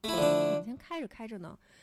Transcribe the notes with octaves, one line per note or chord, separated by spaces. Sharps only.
D3 F3 A3 D4 E4